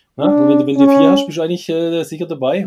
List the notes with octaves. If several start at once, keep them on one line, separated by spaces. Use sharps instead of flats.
D4
C#4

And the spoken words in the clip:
Ja, und wenn du, wenn du vier hast, bist du eigentlich äh, sicher dabei.